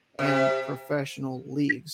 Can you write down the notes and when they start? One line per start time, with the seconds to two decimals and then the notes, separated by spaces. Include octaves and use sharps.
0.19 C3